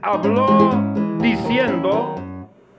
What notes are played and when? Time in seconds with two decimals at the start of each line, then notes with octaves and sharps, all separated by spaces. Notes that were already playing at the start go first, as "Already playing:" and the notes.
0.13 D#4
0.23 G#2 C#4 E4
0.36 D#4
0.47 E3 G#3 D#4 F#4
0.60 E4 G#4
0.71 G#2 C#4 E4
0.95 E3 G#3
1.20 D#2
1.44 D#3 F#3
1.67 D#2 C#4 E4
1.92 D#3 F#3
2.17 F#2